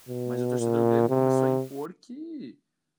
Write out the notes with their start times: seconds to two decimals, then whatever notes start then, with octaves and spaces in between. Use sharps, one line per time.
0.08 B2
0.59 A#2
1.09 C3